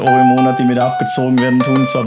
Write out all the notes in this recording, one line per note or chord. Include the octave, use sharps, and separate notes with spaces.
G5
G4
F#5
A#5
D5
D5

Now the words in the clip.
Euro im Monat, die mir da abgezogen werden, tun zwar